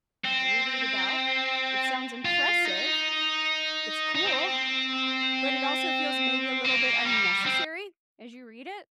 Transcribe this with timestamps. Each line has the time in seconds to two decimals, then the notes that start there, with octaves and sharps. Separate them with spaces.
0.25 C4
2.25 F4
2.65 D#4
4.15 D#4
4.25 C4
6.64 A#3
7.05 G3
7.46 C4